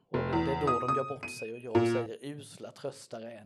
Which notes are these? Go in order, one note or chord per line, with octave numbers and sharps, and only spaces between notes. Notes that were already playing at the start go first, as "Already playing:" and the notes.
F1
E2
D#6
D#6
D#7
A#2